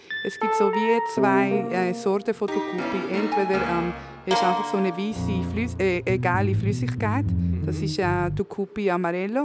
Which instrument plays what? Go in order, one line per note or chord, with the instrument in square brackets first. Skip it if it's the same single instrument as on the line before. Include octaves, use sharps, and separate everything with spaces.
[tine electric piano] A6
A4
A#5
C3
A#3
[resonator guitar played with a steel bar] D#4 [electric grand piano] G4 B6
[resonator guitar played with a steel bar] G2 G3 [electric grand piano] B3 C#4 E4
[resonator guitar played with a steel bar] F#2 G3 D#4 [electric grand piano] A3
[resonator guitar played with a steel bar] G#5
[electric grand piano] C#2 A#3 [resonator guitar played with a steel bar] G#3 C#4
[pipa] D3 A#3
[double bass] A#1 F2
[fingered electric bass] B2
G#2
A1
B2
G#2
F2
D#3
G1